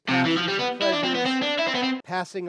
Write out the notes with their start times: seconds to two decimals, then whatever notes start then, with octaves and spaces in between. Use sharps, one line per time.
0.09 C3
0.26 E3
0.37 F3
0.48 G3
0.59 B3
0.82 E4
0.92 D4
1.04 C4
1.15 B3
1.26 C4
1.42 D4
1.59 E4
1.67 C4
1.75 B3
1.83 C4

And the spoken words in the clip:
passions and pleasures, passing